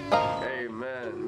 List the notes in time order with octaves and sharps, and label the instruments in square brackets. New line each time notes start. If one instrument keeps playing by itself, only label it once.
[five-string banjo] F3 A#3 D#5 F5 A#5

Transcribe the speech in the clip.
Amen.